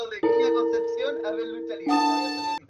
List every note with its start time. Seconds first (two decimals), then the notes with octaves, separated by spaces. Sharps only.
0.23 E4 A4 A#4
1.86 D4 F#5 A5 D#6